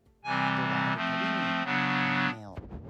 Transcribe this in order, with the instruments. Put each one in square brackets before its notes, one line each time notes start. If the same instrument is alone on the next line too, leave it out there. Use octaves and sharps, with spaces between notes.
[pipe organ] C3 E3 G3 C4 G#5
F3 A3 C4
C#3 F#3 B3 D4